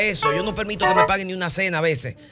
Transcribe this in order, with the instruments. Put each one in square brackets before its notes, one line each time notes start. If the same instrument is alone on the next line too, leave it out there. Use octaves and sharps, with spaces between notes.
[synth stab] A4 C#5
[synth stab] F#4 A#5 [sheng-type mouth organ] D5
[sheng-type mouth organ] A4 D#5 B5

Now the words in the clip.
eso. Yo no permito que me paguen ni una cena a veces.